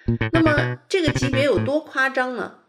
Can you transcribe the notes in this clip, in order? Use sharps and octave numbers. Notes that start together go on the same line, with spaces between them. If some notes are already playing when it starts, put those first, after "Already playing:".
A#2
A2
B2
A#2
B2
B2
C3
B2
A#2
A2